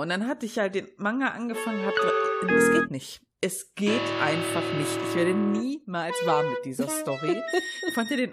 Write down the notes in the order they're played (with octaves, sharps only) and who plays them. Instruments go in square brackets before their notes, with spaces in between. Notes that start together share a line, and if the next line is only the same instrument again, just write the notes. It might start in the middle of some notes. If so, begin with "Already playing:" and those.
[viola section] A4 C#5
[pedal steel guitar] G4 D#6 F#6
[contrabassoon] E1 [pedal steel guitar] G#4 G#5 [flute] A#4
[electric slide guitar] E4 F#4 D5
[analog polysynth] B4
D#4
E5
A#6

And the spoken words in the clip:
Und dann hatte ich halt den Manga angefangen, hab es geht nicht. Es geht einfach nicht. Ich werde niemals warm mit dieser Story. ich fand ja den